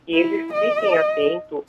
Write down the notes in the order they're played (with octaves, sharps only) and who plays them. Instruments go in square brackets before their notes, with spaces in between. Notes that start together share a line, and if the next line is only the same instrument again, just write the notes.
[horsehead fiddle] E4
D#5